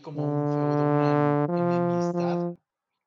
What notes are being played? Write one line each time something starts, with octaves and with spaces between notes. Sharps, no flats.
D3
F3
F3